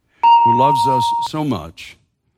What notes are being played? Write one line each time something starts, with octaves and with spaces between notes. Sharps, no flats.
A#5